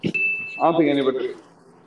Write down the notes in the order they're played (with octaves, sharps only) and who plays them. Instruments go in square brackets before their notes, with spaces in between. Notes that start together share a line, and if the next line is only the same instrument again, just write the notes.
[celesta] E7